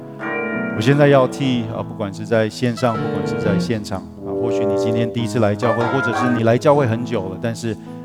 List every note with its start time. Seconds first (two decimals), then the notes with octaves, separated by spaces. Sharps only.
0.19 A2 D3 A#4
2.77 E5
2.94 A#2 D3 A3 A#4
3.22 A#4
3.42 F3 C#4
4.17 G2
5.62 D5
5.81 F3 E4 A#4 F5 B5 F6
6.13 B3 D#4 C#5 G5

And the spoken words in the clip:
我现在要替啊，不管是在线上，不管是在现场啊，或许你今天第一次来教会，或者是你来教会很久了，但是